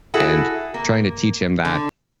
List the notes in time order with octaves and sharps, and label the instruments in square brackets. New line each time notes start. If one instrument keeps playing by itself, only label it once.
[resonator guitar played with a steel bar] E4 F#4 G#4 A4
A#3
D3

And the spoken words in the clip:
and trying to teach him that